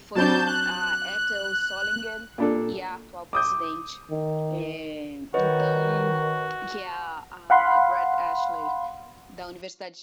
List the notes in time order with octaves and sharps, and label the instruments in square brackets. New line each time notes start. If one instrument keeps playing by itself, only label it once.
[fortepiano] F#3 C4 D4 [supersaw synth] A5 G6
[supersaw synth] F#6
[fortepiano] A#2 D4 A4
[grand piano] D6 D#6 G6
[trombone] D#3
[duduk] D#3 [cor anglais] F#4 [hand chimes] B4 C#5 D#5
[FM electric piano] F5 F#5 B5 C6